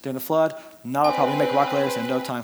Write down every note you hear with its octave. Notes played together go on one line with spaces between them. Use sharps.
C4 B4 G#5